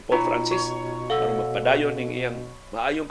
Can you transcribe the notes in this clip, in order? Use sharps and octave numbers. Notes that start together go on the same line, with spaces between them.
B2 D#4 F4 C#5 A#5 B5
C#5
A4 F5 F#5 E6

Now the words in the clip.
Pope Francis aron magpadayon ning iyang maayong